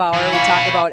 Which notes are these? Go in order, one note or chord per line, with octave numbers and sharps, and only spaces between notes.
E3
C#5 F5 B5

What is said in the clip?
hour. We talk about